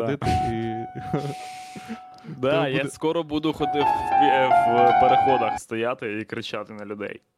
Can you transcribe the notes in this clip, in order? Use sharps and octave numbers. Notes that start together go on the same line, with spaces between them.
F#5
F#5
A5
G#5
G5
F5
G5
F#5
G5
G#5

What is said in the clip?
ходити і. Да, я буде- скоро буду ходити в, е, в переходах стояти і кричати на людей.